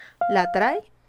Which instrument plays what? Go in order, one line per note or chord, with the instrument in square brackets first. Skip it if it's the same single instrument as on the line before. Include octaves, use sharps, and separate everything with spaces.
[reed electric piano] F5